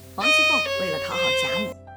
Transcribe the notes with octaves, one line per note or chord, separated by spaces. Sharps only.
D#5
C#5
C5